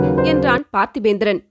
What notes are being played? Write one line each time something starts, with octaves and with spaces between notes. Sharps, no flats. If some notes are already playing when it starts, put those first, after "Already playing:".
Already playing: D#2 C#3 F#3 A#3 B4
C5